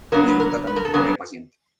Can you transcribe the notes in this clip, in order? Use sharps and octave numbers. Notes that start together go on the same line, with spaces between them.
C#3 F#3 B3 D4 A#4
B4
A#4
B4
A#4
A4
C#3 F#3 B3 D4 A#4